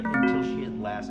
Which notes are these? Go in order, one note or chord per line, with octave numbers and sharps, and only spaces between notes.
A3
C4
F#4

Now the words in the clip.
until she at last